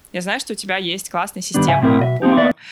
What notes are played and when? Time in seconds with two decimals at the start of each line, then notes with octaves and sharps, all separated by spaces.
1.54 G2 D#3 G3 B3 D4
1.66 G#2 C#3 E5 G#5
1.81 B1 A2 C4 E4 A#4
1.99 B1 B2 D#5 E5
2.22 A#3 C4 C#4 D#4 G4
2.37 A#3 B3 D5 E5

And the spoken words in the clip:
Я знаю, что у тебя есть классная система по